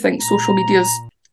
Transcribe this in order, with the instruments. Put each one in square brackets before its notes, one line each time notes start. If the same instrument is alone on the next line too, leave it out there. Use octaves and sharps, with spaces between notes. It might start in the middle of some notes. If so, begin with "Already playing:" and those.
[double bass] A#2 [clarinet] A#5